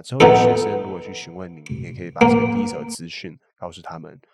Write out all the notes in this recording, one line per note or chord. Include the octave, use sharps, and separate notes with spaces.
B3 D#4 E4 A4
A#3